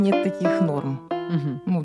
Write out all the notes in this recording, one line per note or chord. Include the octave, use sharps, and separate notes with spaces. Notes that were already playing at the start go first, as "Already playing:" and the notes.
Already playing: G3
D4 F4
G3 E4
E3
E3 F4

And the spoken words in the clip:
нет таких норм. Угу. Ну,